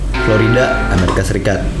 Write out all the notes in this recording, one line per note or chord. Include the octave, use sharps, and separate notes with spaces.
C3 A3 F#4 G5 F6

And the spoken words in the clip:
Florida, Amerika Serikat.